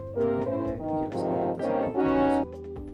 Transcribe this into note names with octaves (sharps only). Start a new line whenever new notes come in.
C3 A#3 A#4
C#4 E4 C5
D#3
D2 G#2 C3 D#3 F3
G2 D#3 A#3 C4 C#4 D#5
C#4 D#4 F#4